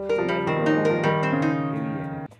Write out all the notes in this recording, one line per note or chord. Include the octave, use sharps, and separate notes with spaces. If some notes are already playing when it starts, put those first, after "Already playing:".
Already playing: G3
A#4
F3
G3
D#3 C4
A#3 D#4
G#3
F3 A#4
D#3 G3
C4
C#3
D#4